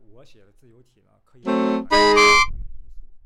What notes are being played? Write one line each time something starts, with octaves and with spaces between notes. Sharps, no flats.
F#3 A3 C4
G#3 D#4 G#4 B5
C6 D6